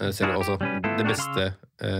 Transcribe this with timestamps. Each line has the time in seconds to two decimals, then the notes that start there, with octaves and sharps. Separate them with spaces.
0.23 D4 E4 F#4 G#4 A#4
0.41 G4
0.61 G3 C#4 B4
0.84 A3 B3 E4 F4 A4
1.04 D4 F#4 G4 A#4 C#5
1.18 C#3 F5 C6 C#6 E6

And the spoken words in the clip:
Selv også, Det beste